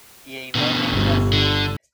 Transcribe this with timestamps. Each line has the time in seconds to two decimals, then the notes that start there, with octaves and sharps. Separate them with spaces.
0.55 B2 D3
0.90 G1
1.33 D3